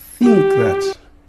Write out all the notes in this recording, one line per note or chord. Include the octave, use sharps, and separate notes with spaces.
G4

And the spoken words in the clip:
think that